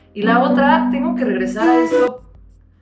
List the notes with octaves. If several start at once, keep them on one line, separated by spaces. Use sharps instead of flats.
F#3 B3 C#4
G3 B3
E4
D4 F4 B4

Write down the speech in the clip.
Y la otra, tengo que regresar a esto.